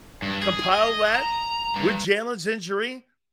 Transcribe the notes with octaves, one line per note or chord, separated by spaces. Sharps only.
G2
G#4
D#5
A#5
G2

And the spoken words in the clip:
Compile that with Jalen's injury.